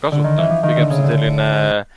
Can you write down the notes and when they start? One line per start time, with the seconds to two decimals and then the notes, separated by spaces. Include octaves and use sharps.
0.12 D3
0.24 D#3
0.38 E3
0.50 F3
0.63 D#3
0.76 D3
0.90 C#3
1.04 D3